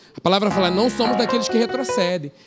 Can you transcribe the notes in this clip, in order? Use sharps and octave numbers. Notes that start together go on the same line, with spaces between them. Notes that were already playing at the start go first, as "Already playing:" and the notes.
C#2
G#1
C5
F#4
F#4
B4